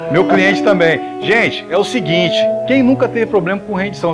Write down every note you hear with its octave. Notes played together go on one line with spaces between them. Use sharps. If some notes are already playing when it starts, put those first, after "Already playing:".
Already playing: E3
D4
F#4
F#4
F#4
G#3
G#3
F#4
A3
A3
B2
B2
D4
C#4
G#3
C#3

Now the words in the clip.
Meu cliente também. Gente, é o seguinte: quem nunca teve problema com rendição?